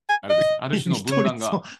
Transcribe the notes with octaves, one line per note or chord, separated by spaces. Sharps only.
G#5
D#5
C#5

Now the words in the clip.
あれですね。ある種の分断が。